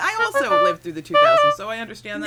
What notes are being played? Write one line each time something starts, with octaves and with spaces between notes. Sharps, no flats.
A#4
C#5
D5
D5
E5
D5